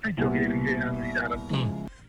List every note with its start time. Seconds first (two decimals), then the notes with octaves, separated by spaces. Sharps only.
0.17 C2 A#2 G3 B3 E4
1.51 C#3 F3 G#3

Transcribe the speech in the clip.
ai giochi del Milano di Taranto. Mm.